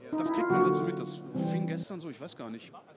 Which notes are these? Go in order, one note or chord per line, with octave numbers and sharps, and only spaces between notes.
D#4
E4
F4
D3 F#3 A#3 F#4
E3 G3 C4